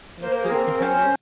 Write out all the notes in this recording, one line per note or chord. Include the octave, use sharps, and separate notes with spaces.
A#3 C5
A#4
G#4
C4 A#4
C#4 C5